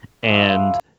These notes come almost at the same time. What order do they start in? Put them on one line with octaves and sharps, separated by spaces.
E3 F3 G#3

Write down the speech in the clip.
and